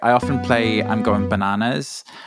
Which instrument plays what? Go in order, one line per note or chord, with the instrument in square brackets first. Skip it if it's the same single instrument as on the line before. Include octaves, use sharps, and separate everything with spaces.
[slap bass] F#2 [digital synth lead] B3
[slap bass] G#2
F#2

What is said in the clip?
I often play "I'm Going Bananas"